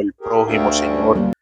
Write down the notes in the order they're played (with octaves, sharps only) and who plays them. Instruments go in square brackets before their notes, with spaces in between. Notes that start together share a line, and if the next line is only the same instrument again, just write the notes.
[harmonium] G4 G#4 A#4
[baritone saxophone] D2 [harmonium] E5 F5 G5
[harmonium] E3 G3 C#4
[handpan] G3 A#3 [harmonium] F4